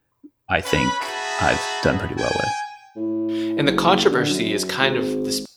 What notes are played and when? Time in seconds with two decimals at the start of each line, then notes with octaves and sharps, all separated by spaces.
0.65 C#4 B4 B5
0.99 D#4 F#4 G#4 E5 A5 B5
2.17 G5 G#5
2.96 A2
3.63 F#1
4.11 D3
4.28 F#2
4.80 G#1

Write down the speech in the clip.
I think I've done pretty well with. And the controversy is kind of this